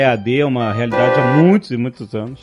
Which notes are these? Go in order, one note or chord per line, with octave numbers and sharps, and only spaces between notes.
G5
D#5
F3 G3 D4 G4 B4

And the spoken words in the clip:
EAD é uma realidade há muitos e muitos anos.